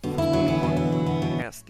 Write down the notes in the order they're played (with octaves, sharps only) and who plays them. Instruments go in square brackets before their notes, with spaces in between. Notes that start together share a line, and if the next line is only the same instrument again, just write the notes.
[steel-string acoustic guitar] B2 [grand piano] D3
[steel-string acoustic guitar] E4
F#3
[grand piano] D3
[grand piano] E3 [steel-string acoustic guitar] B3
[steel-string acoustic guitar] B2
E4
F#3
B3
B2